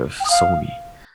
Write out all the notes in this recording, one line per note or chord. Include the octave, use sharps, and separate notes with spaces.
G5
D#6
F5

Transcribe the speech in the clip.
of Sony.